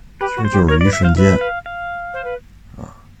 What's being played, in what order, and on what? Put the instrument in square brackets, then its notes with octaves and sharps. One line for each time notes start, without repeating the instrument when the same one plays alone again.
[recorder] G4 [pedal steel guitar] B4
[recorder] F#4
[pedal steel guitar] C5
[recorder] G4
[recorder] A#4 [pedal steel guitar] C#5
[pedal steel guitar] D5
[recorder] B4
[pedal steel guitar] E5
[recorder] C5
[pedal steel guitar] F5
[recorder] B4 [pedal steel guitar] E5
[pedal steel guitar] F5
F5
[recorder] C5
B4